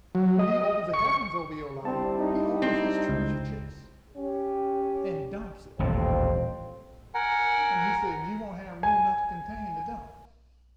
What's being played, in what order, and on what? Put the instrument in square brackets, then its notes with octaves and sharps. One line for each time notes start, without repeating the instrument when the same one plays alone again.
[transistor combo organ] F#3
D#5
C#6
[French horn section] G3 D4 E4 [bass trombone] C4 [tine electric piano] A5
[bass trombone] D#4
[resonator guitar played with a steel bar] C4
[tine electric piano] C#2
[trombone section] C#4 G4
[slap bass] D#1 A1 A#2 [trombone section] F2 C4
[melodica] A#4 F#5 G#5 A#5
[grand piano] G#5